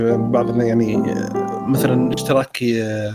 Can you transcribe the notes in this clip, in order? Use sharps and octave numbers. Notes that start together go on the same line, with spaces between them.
C2 A#2 G3 G4
F4
A2 G3 C4
G4
C2 C3 E3 A3